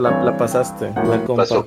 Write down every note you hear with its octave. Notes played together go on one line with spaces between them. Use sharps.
G2 E3 A3 C4 C#5
G5
A1 A2 F#3 A#3 F#5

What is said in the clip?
la, la pasaste. La Pasó